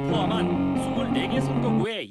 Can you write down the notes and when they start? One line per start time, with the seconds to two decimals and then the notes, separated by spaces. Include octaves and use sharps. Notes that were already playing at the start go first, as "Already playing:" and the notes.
Already playing: C#3
0.09 F3
0.13 F#2 D#3
0.34 F3
0.54 F#1 C#4
0.75 C4
0.96 F#1 A#3
1.11 C#4
1.16 C4
1.32 A#3
1.36 C#3 C4
1.56 A#3
1.67 A3